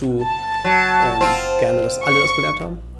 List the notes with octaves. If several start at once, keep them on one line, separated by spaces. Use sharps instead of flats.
A5
F#3
C4 F4
C#6